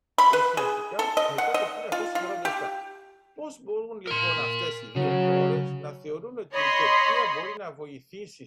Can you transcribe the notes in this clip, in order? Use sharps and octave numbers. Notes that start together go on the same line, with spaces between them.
B5
B4
G#4
A4
D#5
F#5
D#5
F4
F4
G4
A#4 C6
C#3 F#3
C#5 D#5 B5 C6